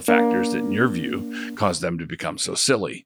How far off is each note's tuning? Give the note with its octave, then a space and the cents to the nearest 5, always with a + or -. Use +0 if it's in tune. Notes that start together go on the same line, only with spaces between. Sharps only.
A#3 +15 D4 -30